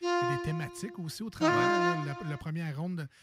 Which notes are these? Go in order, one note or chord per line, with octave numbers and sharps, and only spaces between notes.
F4
D#4
F4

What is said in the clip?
il y, a des thématiques aussi au travers. Ouais. là. la, la première ronde de,